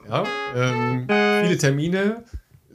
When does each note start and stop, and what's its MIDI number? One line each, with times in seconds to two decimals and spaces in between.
0.22 0.50 61
0.22 0.50 68
0.68 0.93 69
1.09 1.49 56
1.09 1.38 68
1.09 1.38 78